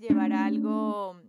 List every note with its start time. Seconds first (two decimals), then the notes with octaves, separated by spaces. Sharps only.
0.10 A3 C#4 D4